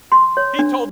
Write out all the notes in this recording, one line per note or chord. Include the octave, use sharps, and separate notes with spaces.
C6
C#5
D4